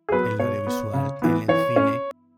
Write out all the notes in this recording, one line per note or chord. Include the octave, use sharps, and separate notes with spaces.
G#4
F#3 B3 B4
B2 C#5
B3
C#3
E3 B3
E3 C#5
C#4